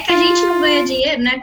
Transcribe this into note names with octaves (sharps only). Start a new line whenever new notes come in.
F4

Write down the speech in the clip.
que a gente não ganha dinheiro, né?